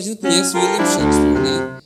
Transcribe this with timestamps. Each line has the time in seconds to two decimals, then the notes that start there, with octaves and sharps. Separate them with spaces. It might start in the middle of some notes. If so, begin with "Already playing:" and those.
0.23 F#3 C#4
0.54 F4 G4 A4 A#4
0.77 F3 G3 D4 E4
0.98 D2
1.35 F#2 C3